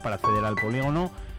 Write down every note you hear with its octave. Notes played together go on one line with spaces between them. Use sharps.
C#6
B6